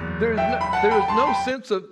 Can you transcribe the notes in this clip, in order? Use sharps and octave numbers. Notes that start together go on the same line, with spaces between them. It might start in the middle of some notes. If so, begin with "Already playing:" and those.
Already playing: F#1 E2
E5 G5
B5
F#5 A5
G5 B5
A5 C6
G5 B5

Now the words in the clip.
there is no there is no sense of.